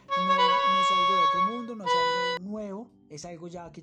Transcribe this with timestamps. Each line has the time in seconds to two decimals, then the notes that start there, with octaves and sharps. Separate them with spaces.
0.11 C#5
0.29 C#5
0.38 B4
0.48 C#5
1.86 B4